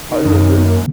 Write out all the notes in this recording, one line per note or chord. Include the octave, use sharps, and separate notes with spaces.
D#3
F#2
A#3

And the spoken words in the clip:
kalau dia ben-